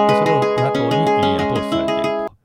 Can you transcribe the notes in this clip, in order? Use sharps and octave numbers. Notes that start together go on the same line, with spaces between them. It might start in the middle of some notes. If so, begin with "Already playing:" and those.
Already playing: G#3 C#4
B4
G#3
G#4
G#4
C#4
G#3
G#4
C#4
G#3
G#4
E4
G#4
G#4